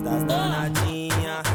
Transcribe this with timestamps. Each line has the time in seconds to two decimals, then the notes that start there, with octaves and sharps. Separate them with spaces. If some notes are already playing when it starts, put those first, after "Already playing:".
Already playing: D#3 G#3
0.10 D#3
0.25 D#3
0.43 D#3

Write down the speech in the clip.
das danadinha.